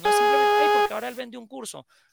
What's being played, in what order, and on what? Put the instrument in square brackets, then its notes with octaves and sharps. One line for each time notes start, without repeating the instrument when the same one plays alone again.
[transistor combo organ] G#4